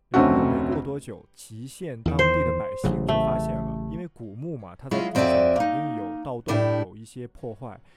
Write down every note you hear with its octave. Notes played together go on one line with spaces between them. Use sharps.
F1 D2 A3 C4 C#4 F#4
E2 D#3
C5
A1 C#3 F#3
A3
F#3 G#3 C#4 E4 F4
F2 C4 F#4 D5 E5 G#5
A#3 D#4
A2 D4 E4 G4